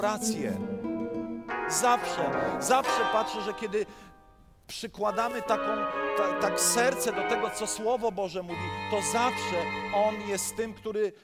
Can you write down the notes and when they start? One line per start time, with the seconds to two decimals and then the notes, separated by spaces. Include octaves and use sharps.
0.01 B3
0.21 A3
0.33 G3
0.49 G2
0.60 A#3
0.84 E4
1.00 A#3
1.14 E4
1.49 A#3 F4 F#4 G#4 A#4 B4
1.86 F#4 G#4
2.02 F3 B4 F5 G5
2.18 E2 C#3 F3 A#4
2.33 C2 F#2 D#4 A#4 B4 G#5
2.84 B3 C4 D#4 G4
5.07 A4 C#5
5.47 C#4 B4 D#5
5.91 D4 G#4 C#5 D#5
6.38 F3 B4 D#5
6.77 G4 B4
7.11 D#4 G#4 C5 F#5 G5
8.48 G2 A4 A#5 C6 D#6